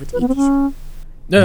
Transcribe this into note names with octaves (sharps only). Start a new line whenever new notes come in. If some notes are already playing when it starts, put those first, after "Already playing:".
B4
B3
C4
C#4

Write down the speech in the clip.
het ethische. Ja, ja.